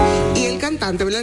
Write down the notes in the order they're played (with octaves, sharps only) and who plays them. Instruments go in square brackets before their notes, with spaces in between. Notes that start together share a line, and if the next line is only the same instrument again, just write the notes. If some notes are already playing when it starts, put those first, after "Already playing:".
Already playing: [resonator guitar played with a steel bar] F#3 C#4 E4 [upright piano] G#4 G#5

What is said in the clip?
y el cantante, ¿verdad?